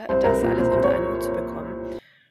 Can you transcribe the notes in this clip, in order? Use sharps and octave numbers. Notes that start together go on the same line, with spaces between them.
C2 C5
C2 A#4
B4
A#2
A#2 C5
C2 C5
C#5